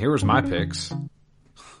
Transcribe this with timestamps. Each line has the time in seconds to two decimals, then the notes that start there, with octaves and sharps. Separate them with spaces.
0.22 G2 E3 C#4
0.33 D4
0.44 C#4
0.56 F2 C#3 E3
0.91 C#3 E3